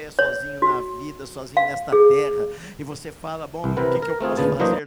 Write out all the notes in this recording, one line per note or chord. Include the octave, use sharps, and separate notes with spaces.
C#5
F#4
F5
G#4
C2
C3 E3 C4 A#4 B4 F#5
A#4
A3 C4 F4 G#4
D2 A#2 C#3 B3 A5
E3 F#3 A#3 D4 C5 D#5